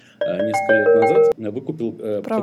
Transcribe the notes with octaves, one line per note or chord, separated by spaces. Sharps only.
D5
D5
G5
C#5
A#4
G5
A#4